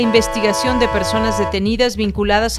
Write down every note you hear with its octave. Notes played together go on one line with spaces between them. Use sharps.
E4 B4 C#5 E5 A5 B5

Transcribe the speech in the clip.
investigación de personas detenidas vinculadas